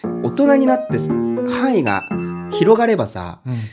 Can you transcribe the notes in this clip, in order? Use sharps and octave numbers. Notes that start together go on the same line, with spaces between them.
A#1
A#3
D#5
D#2
A#2
B3
E7
F2
G#4